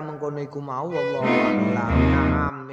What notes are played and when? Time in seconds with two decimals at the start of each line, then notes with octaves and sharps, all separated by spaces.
0.91 B4
1.23 C3 A3 B3 D#4 F4
1.53 A2 G3
1.88 D#2 C3 F3 A#3 D#4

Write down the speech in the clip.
mengkono iku mau wallahu alam. Naam